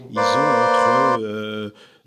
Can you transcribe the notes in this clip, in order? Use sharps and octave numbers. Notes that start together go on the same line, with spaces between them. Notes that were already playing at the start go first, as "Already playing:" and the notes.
A#3 B4 C5 D5 C6